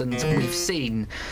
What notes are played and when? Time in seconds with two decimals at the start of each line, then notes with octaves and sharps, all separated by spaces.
0.12 B2
0.21 D#3
0.31 G#2
0.40 F3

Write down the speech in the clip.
And we've seen